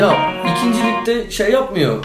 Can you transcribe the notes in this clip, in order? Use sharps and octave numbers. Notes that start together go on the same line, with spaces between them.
A#3 D#4 A#4
F#3
A#3 F4
F#3
A#3 F4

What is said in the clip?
Ya ikinci ligde şey yapmıyor.